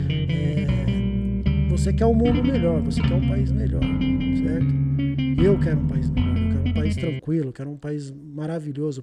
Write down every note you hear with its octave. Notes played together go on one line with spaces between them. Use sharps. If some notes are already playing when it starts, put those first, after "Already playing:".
Already playing: F#1 F2 C#3
D#3
E3
G3
B1 A#2 F#3
G3
D2 C#3 G3
F1 E2 C3 C#4
D4
C#4
A#3
A#3
C#2 C3 A3
A#3
F#1 F2 D3 C4
C4
C4
D2 C#3
C#4
C4
E1 D#2 D3 B3
F1 F2 C#3 B3
A3
B3
A3
G#3
C3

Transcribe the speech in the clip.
É, você quer um mundo melhor, você quer um país melhor, certo? Eu quero um país melhor, eu quero um país tranquilo, eu quero um país maravilhoso